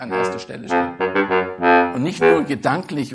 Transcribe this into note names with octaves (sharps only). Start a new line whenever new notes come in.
F#2
F2
F#2
G2
F#2
F2
E2